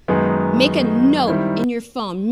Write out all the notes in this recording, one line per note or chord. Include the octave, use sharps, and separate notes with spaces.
F#2 D#3 G#3 B3 D#4
D#3 G3 C4 E4